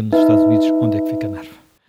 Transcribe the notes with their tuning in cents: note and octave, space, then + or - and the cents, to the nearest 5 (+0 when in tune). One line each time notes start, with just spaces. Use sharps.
D#4 +25 B4 +0 E5 +0